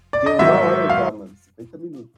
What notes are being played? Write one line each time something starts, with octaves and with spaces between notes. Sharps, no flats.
D5
D#5
G#2 D#3 F#3 E5
F5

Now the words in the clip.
Porque uma hora já, mano, 50 minutos.